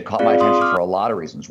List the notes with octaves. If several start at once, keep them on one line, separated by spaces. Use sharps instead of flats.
C4 F4 G#4 D5 F5
C6 D#6
D6 F6